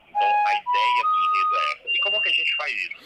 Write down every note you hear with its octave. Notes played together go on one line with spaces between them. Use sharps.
G#5
B5
D#6
F7